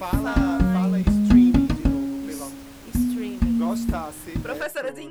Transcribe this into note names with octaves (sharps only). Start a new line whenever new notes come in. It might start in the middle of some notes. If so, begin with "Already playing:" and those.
C#4
C#4
F#3
G#3
B3
C#4
D#4
C#4
B3
A#3
D#4
D#4